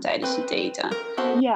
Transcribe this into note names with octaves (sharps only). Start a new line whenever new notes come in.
C4 B4
A#4
B3 F#4 A4 C5